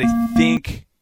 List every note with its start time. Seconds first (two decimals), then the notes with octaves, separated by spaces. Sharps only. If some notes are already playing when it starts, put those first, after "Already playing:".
0.03 A#3
0.36 A#3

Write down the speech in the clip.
I think